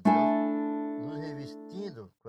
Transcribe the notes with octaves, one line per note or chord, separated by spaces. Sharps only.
A3 D4 E4 A4 G#5